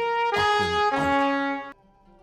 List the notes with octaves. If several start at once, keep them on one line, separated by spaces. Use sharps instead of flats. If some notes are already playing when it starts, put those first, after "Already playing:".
Already playing: A#4
G#4
C#4